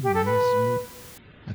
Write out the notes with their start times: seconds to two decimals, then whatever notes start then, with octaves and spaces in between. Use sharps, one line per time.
0.03 G4
0.14 A4
0.26 B4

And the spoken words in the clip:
mesmo a